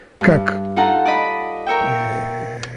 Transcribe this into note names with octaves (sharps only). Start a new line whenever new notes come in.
G2
D#4 F4 A4 F#5 A#5
D5 D#5 B5
A#4 C#5 E5 G5